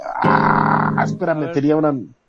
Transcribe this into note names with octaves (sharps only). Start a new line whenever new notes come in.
A2 D#3 G3 G#3 C#4 C5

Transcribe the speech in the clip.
Ah, espérame, tenía una,